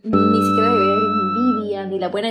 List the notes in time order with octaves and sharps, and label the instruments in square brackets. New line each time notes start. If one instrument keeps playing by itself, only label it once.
[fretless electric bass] G2 [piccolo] E6